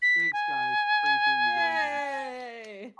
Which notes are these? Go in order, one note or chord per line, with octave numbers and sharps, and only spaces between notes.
B6
G#5